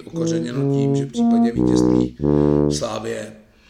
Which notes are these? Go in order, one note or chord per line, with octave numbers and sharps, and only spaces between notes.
E3
C#3
A#3
B1
D2